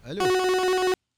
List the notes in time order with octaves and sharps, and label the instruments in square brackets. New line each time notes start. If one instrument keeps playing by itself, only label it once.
[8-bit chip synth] F#4